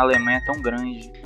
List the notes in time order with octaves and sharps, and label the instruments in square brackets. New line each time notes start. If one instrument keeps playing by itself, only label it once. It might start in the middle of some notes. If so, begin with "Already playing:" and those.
[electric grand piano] A#6